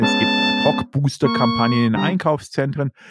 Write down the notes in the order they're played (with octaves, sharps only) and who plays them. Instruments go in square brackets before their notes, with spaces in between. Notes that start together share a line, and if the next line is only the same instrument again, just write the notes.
[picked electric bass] G#3 B3 C#4 [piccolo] A5
[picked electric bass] A#3 [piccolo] C#6
[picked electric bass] D3 G3 [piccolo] A#5